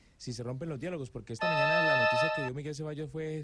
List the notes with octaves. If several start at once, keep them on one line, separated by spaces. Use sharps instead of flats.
D#5 A5 E6